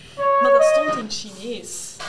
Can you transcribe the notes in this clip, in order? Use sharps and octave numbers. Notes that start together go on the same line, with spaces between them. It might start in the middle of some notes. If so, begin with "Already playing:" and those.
C#5
D#5